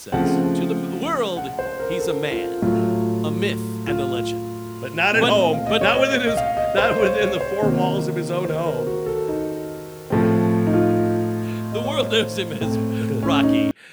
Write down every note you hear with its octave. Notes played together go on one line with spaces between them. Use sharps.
C#3 F3 A3 C4 F#5
F#5
C5
A#4
A4
F4
A2 F#3 A3 F4
F4
A#2 A3 C4 D#5
D#5
F5
D#5
C#5
D#5
D#5
F5
D#5
C5
C#5
C#5
C5
C3 D#3 A#3
C5
A#4
F#4
A4
D#4
A2 F3 A3 C4
D#4
F4
D#5
C#5
C5
A2 A3 C4
C#4
D#4